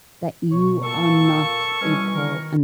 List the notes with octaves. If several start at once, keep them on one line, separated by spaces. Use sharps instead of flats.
B2 C#6
A#2 A4 C#6 E6
B2 E3 G3 C#4
D#3 A#4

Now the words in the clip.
that you are not equal and